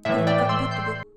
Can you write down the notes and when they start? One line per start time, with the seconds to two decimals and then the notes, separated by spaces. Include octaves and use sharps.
0.05 A2 E3 E5
0.27 D5 G5
0.49 C6 E6
0.71 G6 C7